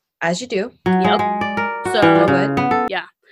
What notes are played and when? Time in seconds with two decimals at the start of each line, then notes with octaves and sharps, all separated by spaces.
0.86 F#3
1.04 G#3
1.19 G#3
1.41 D5
1.57 A#4
1.85 F#4
2.02 E3
2.15 F4
2.28 C#3
2.57 B3
2.71 A4